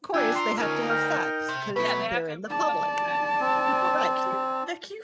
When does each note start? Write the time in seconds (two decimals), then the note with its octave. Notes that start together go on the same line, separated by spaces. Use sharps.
0.14 A#3 D4 F4 G4 G#5 E6
0.36 D#3 A#4 C6
0.58 D2 C#4 D#4 A#4
0.90 G5 F6 A#6
1.49 C3
1.76 B2 F#3 A3 B4 B5
2.47 D5 A5
3.40 C4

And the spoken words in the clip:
course they have to have sex because yeah, they they're to in the more public. Sex. But Right. the, cue, their cue